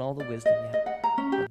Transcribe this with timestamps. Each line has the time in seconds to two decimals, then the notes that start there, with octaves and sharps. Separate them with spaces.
0.20 D5
0.46 D#5
0.74 D#5
0.86 F#5
1.04 A#5
1.18 C#4
1.32 G4